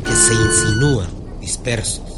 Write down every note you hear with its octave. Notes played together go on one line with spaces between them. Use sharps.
A2 D3 D#3 F4 F#6